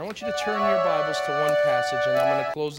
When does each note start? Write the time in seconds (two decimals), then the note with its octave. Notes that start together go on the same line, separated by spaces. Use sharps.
0.22 D5 F#5
0.40 G#5
0.47 F#5
0.54 C#5 E5
0.86 D5 F#5
2.13 E5 G#5